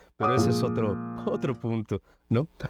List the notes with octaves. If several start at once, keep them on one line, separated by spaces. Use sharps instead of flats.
C#5 F#5 D6 D#6
A#2 F3 G#3